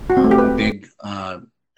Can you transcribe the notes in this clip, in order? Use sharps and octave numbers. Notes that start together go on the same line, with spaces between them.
F#4
C4
A3
G4
B4